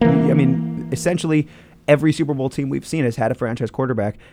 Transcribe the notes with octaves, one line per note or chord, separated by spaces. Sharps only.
E3 A#3